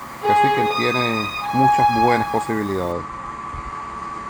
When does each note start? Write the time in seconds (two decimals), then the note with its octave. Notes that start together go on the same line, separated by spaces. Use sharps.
0.24 G#4
0.71 D#6
1.45 G#5